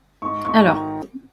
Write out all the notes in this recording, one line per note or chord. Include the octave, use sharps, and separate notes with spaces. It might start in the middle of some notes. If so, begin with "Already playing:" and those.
G#2 C#6
G#2 C#6
D#3 A#5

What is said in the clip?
Alors,